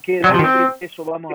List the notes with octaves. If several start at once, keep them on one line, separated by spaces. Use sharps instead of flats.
F#3
C3
F3
D#3
C4